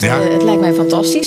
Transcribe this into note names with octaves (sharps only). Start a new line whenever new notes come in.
E3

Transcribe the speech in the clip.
Ja. Eh, het lijkt mij fantastisch.